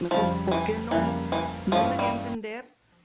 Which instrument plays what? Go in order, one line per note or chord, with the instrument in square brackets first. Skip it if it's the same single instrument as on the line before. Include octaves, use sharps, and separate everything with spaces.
[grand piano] F2 C#3 G3 [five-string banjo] F3
[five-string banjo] E3
[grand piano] F2 C#3 G3 A#3 [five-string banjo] E3
[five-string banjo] E3
[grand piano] G2 E3 A3 C#4 F4 [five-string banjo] F3
[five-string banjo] G3